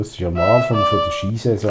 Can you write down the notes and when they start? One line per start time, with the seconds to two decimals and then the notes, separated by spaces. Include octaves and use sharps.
0.37 E5
0.74 D5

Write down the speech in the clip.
es ist am Anfang von der Skisaison